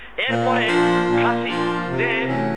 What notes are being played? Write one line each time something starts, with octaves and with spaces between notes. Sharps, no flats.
A#2
F3 A#3 D4 F4
A#2
F3 A#3 D4 F4
C3
E3 A3 C#4 F#4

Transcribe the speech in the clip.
এরপরে খাসি, যে